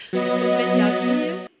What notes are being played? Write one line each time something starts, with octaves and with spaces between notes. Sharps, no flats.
F#3 B3 D#5